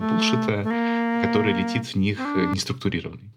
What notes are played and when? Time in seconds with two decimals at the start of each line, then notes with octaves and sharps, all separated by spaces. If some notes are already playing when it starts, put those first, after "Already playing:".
Already playing: A3
0.64 A3
0.70 A#3
2.18 C4
2.25 D4